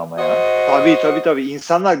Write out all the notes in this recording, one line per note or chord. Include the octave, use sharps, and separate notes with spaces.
F#4 C5 D#5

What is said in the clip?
ama ya. tabii tabii tabii insanlar